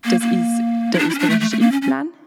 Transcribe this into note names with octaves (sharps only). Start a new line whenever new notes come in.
A#3
A#3
E4
D4
E4
C#4
D4
A3
A3
A3
A#3
C#4
C#4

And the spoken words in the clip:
das ist der österreichische Impfplan.